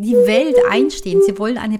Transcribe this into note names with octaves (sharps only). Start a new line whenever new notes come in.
B4
C5
B4
G4
G4